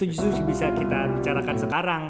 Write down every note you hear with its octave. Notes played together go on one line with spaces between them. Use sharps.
C2 E4 F#4
C2 E4
G3 F4
B2 F4
C2
C2
G3
B2
F#3
A2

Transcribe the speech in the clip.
itu justru bisa kita bicarakan sekarang